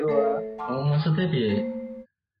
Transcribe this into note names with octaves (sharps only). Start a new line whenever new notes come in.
A3 A4 A#4 C#5 E5
F#5 A5 C6 D6 F6
G#5 D#6
A3 A#3 C5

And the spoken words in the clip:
lho. ah. Oh, maksudnya piye?